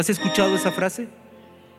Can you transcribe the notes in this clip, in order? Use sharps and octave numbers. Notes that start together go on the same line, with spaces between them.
C4 D#4 A6 A#6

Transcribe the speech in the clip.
¿Has escuchado esa frase?